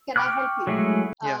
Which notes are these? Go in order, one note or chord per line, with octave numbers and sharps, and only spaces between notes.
G5 C#6 D6 F6 F#6
F#3 G#3 A3 E4 G#4